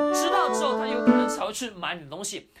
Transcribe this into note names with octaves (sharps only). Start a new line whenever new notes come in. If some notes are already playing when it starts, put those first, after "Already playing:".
Already playing: D4 D5
F#4
B4
A3
A3
D4
B3 A4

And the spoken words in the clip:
知道之后，他有可能才会去买你的东西。